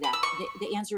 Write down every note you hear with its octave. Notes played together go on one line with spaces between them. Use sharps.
B5
E6
C#6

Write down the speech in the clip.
that. The, the answer